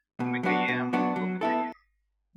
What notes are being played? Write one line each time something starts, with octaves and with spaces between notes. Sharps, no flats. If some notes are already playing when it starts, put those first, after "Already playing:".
B2
F#3 B3 D4 F#4
B2
F#3 B3 D4 F#4
F#3
B3 E4 A4